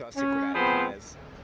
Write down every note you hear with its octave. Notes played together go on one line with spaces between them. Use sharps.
C#4
F3 B3 C4 G#4 C5 B5